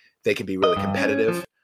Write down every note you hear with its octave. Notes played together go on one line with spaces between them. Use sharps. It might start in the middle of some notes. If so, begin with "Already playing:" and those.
D#5
G2
C#4
F3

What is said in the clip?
they can be really competitive.